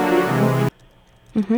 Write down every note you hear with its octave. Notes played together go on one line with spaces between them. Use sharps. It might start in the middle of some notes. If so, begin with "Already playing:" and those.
Already playing: D3 F#3 A#3 D4 F#4
C3 E3 G#3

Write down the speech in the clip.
diez únicos.